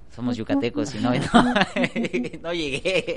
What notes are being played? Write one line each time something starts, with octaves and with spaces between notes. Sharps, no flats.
B3
C#4
D4
C4
B3
B3
A#3
B3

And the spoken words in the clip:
somos yucatecos y no, no, no llegué.